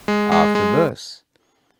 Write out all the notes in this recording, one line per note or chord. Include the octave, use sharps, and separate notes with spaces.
G#3
G#3
G#3